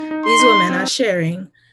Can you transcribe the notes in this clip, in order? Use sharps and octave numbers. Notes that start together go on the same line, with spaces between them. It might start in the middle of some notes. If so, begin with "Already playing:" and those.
Already playing: D#4
D#4
C6
D#4
C4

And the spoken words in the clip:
These women are sharing